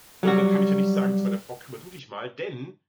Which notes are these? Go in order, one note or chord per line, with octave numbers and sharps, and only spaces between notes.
F#3 G3 F#4